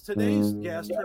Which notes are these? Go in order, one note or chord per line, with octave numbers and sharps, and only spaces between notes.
G#2